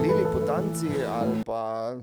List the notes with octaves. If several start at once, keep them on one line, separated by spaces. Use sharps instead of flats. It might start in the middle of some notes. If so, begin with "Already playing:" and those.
Already playing: A2 E3 A4
B4
A2 A4
B4
E3
E3
A2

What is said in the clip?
Lili potanci ali pa.